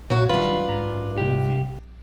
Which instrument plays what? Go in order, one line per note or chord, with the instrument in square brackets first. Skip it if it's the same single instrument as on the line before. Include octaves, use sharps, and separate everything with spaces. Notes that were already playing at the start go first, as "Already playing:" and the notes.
[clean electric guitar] A#2 [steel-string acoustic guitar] F#3 F#4
[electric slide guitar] D#3 F#3 G3 [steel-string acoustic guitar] D4 F4 [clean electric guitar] B4
[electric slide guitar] G#2 A#5
[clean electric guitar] C2 G4